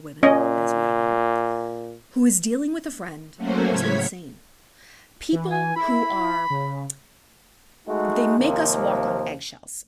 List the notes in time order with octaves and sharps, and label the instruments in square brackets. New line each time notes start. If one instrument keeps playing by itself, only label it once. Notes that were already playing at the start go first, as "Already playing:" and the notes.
[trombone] A#2 [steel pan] C#4 D#5
[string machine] F#3 A3 A#3 C#4 F#4 C5
A2 C#3 C#5 G#6 B6
[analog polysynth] E3
[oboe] G#5
[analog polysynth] E4 [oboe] B5
[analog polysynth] C#3
[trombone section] G#3 A3 D#4 F#4
D#2 C3 F3 A#3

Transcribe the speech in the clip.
women, as we all are, who is dealing with a friend who's insane. People who are they make us walk on eggshells.